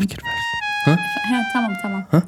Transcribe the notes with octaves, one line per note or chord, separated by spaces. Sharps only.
A#5
G#5
G#5
G5
F5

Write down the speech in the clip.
fikir versin. Ha? He, tamam tamam.